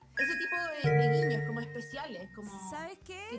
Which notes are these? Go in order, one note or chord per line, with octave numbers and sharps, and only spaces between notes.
G#6 A#6 D#7
D3 A#4 B6
A#6